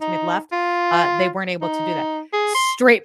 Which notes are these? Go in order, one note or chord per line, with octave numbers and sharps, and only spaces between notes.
D#4
F4
D#4
G#4
C6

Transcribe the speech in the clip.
team had left, uh, they weren't able to do that. Straight